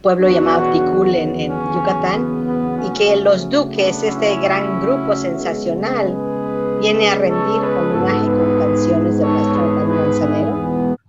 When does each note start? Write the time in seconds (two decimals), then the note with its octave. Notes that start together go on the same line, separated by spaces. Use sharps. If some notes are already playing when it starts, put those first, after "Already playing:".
0.19 E2 C#3 F#3 B3 D4 F#4
1.48 C#4
2.12 B3
2.45 B3
2.77 C#3 F#3 A3 C#4
3.74 B3 D4
4.06 C#4 E4
5.35 C#3 G#3 B3
5.99 G#4 B4
7.28 A4 C#5
7.61 G#4 B4
7.93 G#2 G#3 B3 F#4 A4
8.25 G#4 B4
9.22 A4 C#5
9.54 G#4 B4
9.86 G#4 B4
10.19 E4 G#4
10.50 E2 B2 G#3 B3